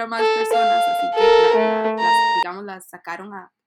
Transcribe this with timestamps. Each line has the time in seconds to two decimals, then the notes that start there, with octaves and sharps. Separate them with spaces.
0.19 A4
0.53 F5
1.14 A4 A#4
1.56 A3
2.00 A#5